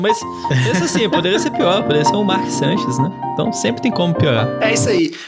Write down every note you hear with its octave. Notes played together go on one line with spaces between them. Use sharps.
A#5
F2 C6
C3 F3 A#5
F2
C3 F3
D2 A#5
C3 F3 A#3
F5
D2 D5
C3 F3 A#3
C3 A#5
F3 A#3 D4
C3
F3 A#3 D4 C6
C2 A#5
C3 F3 G5
C2 F5
C3 F3
C2 D5
C3 A#3 D4 C5
C2 D5
C3 A#3 D4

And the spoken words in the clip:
Mas, pensa assim, poderia ser pior. Poderia ser um Mark Sanchez, né? Então, sempre tem como piorar. É isso aí.